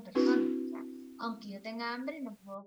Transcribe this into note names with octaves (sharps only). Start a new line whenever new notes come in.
C4 D4 E4 F#4 B4